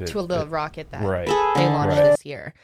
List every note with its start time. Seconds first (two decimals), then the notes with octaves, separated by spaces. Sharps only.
1.27 G#4 A4 B4
1.55 D3 D4
1.95 D5